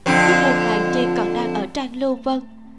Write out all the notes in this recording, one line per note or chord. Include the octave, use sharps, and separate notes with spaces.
F2 D3 C4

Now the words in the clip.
lúc vua hoàng chi còn đang ở trang lưu vân.